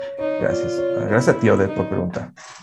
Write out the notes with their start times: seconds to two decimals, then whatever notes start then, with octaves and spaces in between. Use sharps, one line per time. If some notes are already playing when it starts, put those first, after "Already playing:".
Already playing: C#5
0.19 D#4 C#5
0.40 C#5
0.48 F4 D5
0.78 C#5
1.09 E4
1.68 D#4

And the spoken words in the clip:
Gracias. Gracias a ti, Odette, por preguntar.